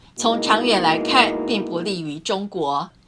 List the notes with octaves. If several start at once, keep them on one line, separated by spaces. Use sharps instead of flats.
B2 G#3 A#3 D#4 E4